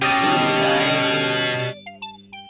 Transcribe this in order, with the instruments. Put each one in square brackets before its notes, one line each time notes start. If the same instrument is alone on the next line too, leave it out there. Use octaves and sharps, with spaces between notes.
[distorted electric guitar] B2 [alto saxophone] C#4 [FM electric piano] G4 D#5 A5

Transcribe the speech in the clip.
dodidai.